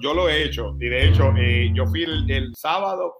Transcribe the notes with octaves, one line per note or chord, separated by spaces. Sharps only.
C#2
F2 A2
F#1 C2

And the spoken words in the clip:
yo lo he hecho. Y de hecho, eh, yo fui el, el, sábado,